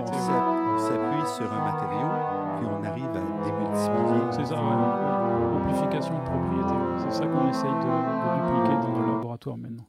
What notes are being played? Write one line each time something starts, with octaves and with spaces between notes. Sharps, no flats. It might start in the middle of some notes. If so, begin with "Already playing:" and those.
Already playing: F#3
B3
E4
E4
A2
E4
B3
B3
B3
D#3
B3
D#3
B3
G2
E3
E3
E3
E3
G#2
E3
G#2
G#3
A#2
B3
A#2
A#2
G3
B3
G3
A#2
F2
G3
C3
E3
C3
F2
G3
F2
C4
A2
E3
C4
A3
E3
C4
A3
F3
A#3
A2
A2
A#3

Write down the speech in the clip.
On ouais. on s'appuie sur un matériau, puis on arrive à démultiplier. C'est ça, ouais, ouais, Amplification de propriété, ouais. C'est ça qu'on essaye de, de, dupliquer dans nos laboratoires maintenant.